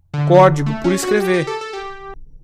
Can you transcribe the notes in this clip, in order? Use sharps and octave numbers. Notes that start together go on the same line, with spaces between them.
D3
A3
C#4
F#4
G4
G4
A4
A4
G4